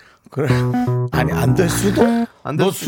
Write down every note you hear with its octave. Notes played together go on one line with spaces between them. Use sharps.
B2
B3
B2
D#2
E2
A#1
A#3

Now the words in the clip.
그래. 아니, 안 될 수도? 안 될 너 수도.